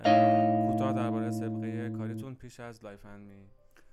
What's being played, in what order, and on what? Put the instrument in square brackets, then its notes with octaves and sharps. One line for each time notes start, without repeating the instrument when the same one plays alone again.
[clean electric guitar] A2 D#4 C#5 D#5 F5